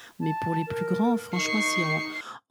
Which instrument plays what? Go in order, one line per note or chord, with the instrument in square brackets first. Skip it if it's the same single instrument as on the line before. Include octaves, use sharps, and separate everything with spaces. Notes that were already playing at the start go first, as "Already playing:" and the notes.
[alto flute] A5
A#4
[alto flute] D#4 [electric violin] C#6 C7